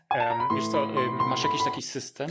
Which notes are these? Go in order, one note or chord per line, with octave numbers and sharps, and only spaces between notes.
G#5
A5
A#5
B5
A2 E3 C6
B5
C6
C6
B5
B5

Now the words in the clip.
Um, wiesz co? Um, Masz jakiś taki system?